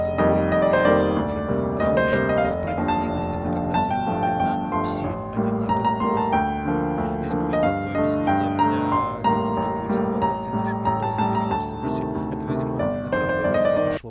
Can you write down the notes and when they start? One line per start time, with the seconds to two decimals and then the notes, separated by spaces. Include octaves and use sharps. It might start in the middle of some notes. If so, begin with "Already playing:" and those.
Already playing: F1 D#5
0.18 F2 D#3 G3 A#3 D#5
0.51 F1 D#5
0.62 D5
0.73 C5
0.84 F2 D#3 G3 A#3 D5
1.16 D2
1.48 C3 G3 A#3
1.80 D2 D#5
1.97 C5
2.13 C3 G3 A#3 C5
2.29 D#5
2.38 F5
2.45 F1 D#5
2.67 F5
2.78 D#2 D3 F3
2.88 A5
3.10 F1
3.43 D#2 D3 F3
3.74 G1 A5
3.90 G5
4.06 G2 F3 A3
4.23 G5
4.39 G1 G5
4.72 G2 F3 A3 C6
5.04 A1
5.37 A2 G3 A#3
5.69 A1 A#5
5.85 A#5
6.00 A2 G3 A#3 C6
6.17 A5
6.33 D2 G5
6.65 D3 F3 A#3
6.98 D2
7.30 D3 F3 A#3
7.53 D#5
7.63 G2 F5
7.95 D3 A3 D#5
8.27 G2 G5
8.59 D3 A3 A#5
8.92 A1 C6
9.24 A2 G3 A#3 A#5
9.57 A1
9.89 A2 G3 A#3
10.22 A1 A#5
10.53 A2 G3
10.85 A1 A#5
11.03 A5
11.18 A2 G3 A5
11.35 A#5
11.50 D2 A5
11.83 C3 D#3 A3
12.15 D2
12.48 C3 D#3 A3
12.79 G1 D5
13.12 F2 D#3 C5
13.29 C5
13.44 G1 D5
13.54 D#5
13.65 D5
13.77 D#3 D5